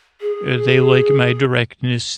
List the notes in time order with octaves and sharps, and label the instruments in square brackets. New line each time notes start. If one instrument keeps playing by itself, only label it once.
[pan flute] G#4